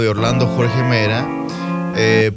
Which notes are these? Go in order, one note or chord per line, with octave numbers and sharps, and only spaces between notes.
F3 A3 C#4 G4
A#3 E4 A#4 C#5
C#3 E3 A#3 C#4 G4
F3 C#4 F4
F3 A3 C#4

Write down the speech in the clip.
de Orlando Jorge Mera, eh,